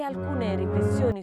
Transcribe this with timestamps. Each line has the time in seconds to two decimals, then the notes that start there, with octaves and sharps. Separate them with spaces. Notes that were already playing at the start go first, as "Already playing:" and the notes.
0.11 F#2 F#3
0.39 F#2 C#3
0.68 G#2 G#3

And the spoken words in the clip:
alcune riflessioni